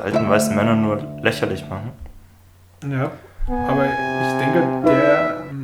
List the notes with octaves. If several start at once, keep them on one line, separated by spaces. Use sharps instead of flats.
D2 E4 E5
B3 G#5
C3
D#4 E4 B4 E5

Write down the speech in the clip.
alten weißen Männer nur lächerlich machen. Ja. Aber ich denke, der